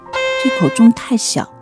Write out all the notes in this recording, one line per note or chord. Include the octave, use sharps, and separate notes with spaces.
C5